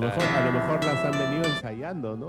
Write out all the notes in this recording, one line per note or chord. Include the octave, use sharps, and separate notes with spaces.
E2 C3 F3 E5
E5
D5
D5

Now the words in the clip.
mejor, a lo mejor las han venido ensayando, ¿no?